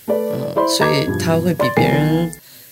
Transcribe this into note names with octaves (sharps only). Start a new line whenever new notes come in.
A3 B4 D5
E4 C5 D5 B5 C6
A4 B4 D#5 A#5 D6 G#6
E2 G2 B2 F3
D5 C6 A6
B1 D#3 E3 A#4 G#5 C7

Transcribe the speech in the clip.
嗯，所以他会比别人，